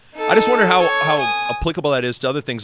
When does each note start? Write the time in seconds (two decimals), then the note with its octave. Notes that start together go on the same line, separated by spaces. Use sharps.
0.15 D#4 A4
0.78 A4 C#5
1.19 G#5 D#6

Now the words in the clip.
I just wonder how how applicable that is to other things.